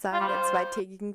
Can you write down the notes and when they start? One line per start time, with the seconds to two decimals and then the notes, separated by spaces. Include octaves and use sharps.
0.13 F4
0.20 G3
0.27 C5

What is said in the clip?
sagen, der zweitägigen